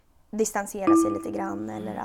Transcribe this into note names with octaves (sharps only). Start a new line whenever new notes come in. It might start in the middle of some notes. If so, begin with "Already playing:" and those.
E4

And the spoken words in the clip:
distansera sig lite grann eller mm.